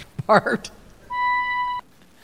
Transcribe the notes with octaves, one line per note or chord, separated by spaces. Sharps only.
B5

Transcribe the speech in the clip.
part.